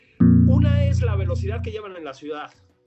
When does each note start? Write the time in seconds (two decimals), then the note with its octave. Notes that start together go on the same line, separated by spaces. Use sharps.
0.20 F2 A#2